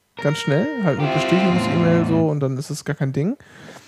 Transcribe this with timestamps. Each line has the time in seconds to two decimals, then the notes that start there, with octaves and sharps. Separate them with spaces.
0.19 A#4
1.00 C4 E4 F4 G4
1.50 E2 A2